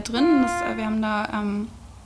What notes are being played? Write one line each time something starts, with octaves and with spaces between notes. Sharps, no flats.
F4